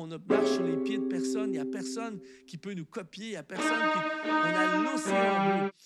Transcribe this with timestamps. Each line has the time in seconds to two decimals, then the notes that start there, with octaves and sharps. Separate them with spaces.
0.30 C4 G4 G#4 C#5 E5
3.56 D#4
4.24 D#4
5.05 G3